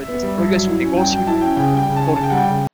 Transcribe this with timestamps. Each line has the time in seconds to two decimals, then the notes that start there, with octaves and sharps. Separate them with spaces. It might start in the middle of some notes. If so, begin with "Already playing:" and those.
Already playing: E5
0.08 B3
0.22 G3
0.38 G2
0.53 F#3
0.67 E4
0.82 C#4
0.97 G2 G5
1.12 F#3 G5
1.27 E4 A5
1.41 C#4 G5
1.56 C#3 G5
1.72 G3 G5
1.87 C#3
1.96 C#4 A5
2.16 C#3 A5
2.23 G5
2.30 G3 F#5
2.37 G5
2.46 C#3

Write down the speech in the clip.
del desarrollo de su negocio porque